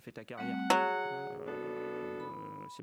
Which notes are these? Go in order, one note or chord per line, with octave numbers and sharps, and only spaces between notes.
G3 A3 C4 F#5
F#3 G#4
B3 D4 F#4 A4
B5